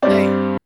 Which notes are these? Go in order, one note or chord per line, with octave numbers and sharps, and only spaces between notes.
G2 G3 C4 D5